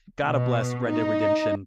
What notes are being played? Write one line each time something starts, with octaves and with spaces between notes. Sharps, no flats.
B2
D#4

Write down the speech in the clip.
gotta bless Red Dead Redemption.